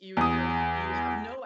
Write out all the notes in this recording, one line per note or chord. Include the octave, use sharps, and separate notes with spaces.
E2 D#6